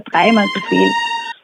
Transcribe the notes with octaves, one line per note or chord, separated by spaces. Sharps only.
C6
A#5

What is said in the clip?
dreimal so viel.